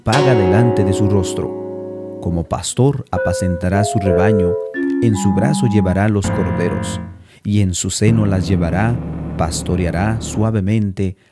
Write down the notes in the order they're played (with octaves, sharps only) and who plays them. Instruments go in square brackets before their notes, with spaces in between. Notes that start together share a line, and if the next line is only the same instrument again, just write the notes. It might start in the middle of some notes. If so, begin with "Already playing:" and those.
[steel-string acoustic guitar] G#2 F#3 C#4
[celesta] C5 B5 F#6
G#4 E5 F5
[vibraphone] A4 B5 [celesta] C5 E5
[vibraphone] C#4 F4 [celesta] A6
[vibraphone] G3 G#5 B5
[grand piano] G#1 F3 [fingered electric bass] F2 A2
[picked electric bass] D1 D#3 F3 C4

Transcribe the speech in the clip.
paga delante de su rostro. Como pastor apacentará su rebaño, en su brazo llevará los corderos, y en su seno las llevará, pastoreará suavemente